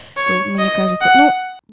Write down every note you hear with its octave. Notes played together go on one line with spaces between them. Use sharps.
C#5
D#5
F#5